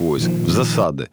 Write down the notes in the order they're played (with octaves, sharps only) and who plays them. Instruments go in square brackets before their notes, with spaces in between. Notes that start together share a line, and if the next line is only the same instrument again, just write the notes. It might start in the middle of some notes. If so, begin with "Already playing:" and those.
[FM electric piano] A#2 D#3 F3